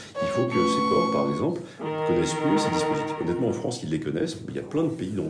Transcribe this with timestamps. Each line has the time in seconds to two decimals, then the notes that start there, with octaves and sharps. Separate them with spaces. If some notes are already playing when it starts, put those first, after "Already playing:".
0.16 C#5
0.52 A3 C#4 B4 C#6
1.81 D#3 A#4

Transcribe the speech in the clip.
Il faut que ces ports, par exemple, connaissent mieux ces dispositifs. Honnêtement, en France, ils les connaissent, mais il y a plein de pays dans le